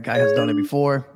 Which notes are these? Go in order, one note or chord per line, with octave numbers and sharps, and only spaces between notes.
G#4 C#5
D4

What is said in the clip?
Guy has done it before,